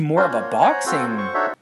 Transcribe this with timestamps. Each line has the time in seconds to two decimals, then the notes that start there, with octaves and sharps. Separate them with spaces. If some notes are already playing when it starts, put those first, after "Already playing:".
0.16 C#4 D4 F4 F#4 A#4 C5
0.28 A#3 C#5
0.62 C5 C#5 F#5 G#5 A#5
0.86 C4 F4 F#4 A4 C5
1.18 C5 C#6
1.34 D4 D#4 F#4 A4 C#5 E5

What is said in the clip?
more of a boxing